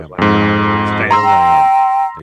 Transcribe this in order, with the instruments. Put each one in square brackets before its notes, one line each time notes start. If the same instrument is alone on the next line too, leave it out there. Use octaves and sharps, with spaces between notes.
[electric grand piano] F2 G#2
A#5 C6 E6
[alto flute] G5